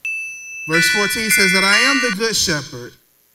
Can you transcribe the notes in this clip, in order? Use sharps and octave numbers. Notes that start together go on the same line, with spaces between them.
E7
F#6 A6 B6 D7
F#6 C7 D7
D6 A#6 B6 F7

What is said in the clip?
Verse 14 says that I am the good shepherd,